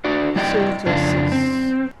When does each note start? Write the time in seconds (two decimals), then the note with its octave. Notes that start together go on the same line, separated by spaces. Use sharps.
0.04 D4 F#4 D5
0.36 G3 E4 D5 D#5 G5
0.86 F2 C#3 D4 F4
1.32 C4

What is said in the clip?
suit us as